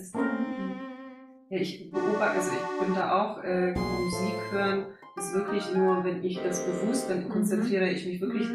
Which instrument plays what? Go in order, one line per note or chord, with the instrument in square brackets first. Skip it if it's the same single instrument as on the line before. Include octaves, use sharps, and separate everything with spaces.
[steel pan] A#3 C#4 A#4 [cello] C4
[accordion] D4 F#4
[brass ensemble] F#2 C4 F#5
[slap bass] B1 A#3 [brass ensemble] F#3 D5 [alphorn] G#4 [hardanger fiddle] C6
[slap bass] A2 [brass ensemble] F3 [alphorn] A4
[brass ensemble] D2 F3 G#4 [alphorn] C3
[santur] C6
G4
F5
D#4
F5
G#5
C#5
[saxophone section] D2 D#3 C4 G4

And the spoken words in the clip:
ist. Mhm. mhm. Ja, ich beobachte, also ich bin da auch, äh, Musik hören ist wirklich nur, wenn ich das bewusst, dann mhm. konzentriere ich mich wirklich, mhm.